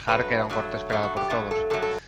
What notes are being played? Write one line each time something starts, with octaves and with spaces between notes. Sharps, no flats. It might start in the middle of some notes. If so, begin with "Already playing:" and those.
G2 F#3 A3 B4
G2 F#3 A3
G2 F#3 A3
F#4
G4
G2 F#3 A3 A4
A4
G2 F#3 A3 A4
A4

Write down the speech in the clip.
Hart, que era un corte esperado por todos.